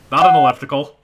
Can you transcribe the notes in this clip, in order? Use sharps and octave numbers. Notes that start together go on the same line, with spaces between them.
F#5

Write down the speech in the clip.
Not an elliptical.